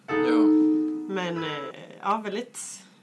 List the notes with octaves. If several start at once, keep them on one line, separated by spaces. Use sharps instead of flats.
B3 D#4 G#4 A4 F#5
B4 E6 G#6